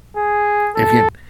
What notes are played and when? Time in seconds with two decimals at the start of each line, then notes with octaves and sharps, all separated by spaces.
0.17 G#4
0.76 A4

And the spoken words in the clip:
En fin,